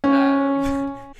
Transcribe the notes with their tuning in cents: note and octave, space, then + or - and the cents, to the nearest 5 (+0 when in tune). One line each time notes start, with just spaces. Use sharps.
C#4 -5